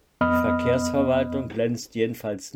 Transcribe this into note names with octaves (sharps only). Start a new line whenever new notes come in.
F2 B3 D#5 B5 D#6 F6